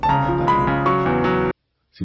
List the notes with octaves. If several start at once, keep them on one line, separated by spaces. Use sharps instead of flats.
A5
C#3 A#5
F3
G#3 B5
C#3
F#3 C#6
E2
F#3